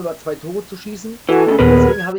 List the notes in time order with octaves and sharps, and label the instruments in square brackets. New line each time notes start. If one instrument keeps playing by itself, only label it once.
[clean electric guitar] E3 [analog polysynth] F#4 A4 G#5
[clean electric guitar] D2 A#2 C#3 [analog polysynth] A4 D#5
[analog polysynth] D#2 A#2 B3 [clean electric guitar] G#4 A#4 B4
[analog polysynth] G#6